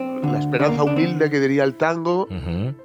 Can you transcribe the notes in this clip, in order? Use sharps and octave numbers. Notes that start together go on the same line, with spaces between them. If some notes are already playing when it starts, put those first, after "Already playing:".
Already playing: C4
D2 D3
D2 D3 D4
A#3
D4
D3 C4